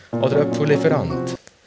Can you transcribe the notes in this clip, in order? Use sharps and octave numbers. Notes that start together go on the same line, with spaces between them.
A#2
F#3 C#4
A#2
F#3 C#4
C3
F3 C4 F#4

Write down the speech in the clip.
oder Äpfellieferant.